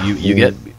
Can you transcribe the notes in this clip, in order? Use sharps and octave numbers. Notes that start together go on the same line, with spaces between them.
G2